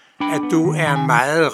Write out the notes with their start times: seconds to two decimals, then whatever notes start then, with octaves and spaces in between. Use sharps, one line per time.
0.20 D4 G5 B5
0.43 B3
0.65 D#3
0.86 D#3 B5
0.96 G#5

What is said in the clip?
at du er meget